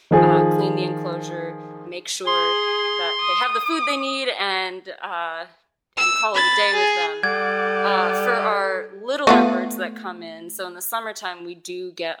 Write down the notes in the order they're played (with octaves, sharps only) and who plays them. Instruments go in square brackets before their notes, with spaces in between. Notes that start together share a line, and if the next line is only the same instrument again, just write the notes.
[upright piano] D#3 F3 G#4
[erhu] G#4 [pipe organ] C6
[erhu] D#6
[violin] E6
B5 A6
G#4
[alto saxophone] G3 [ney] A4 [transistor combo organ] F#5 D6 [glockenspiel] G#6
[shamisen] A3 B3 F4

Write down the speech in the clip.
uh, clean the enclosure, make sure that they have the food they need, and uh, and call it a day with them. Uh, for our littler birds that come in, so in the summertime, we do get